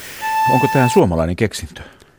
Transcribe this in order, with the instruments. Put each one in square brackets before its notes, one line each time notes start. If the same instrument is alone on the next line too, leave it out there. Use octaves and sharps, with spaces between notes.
[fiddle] A5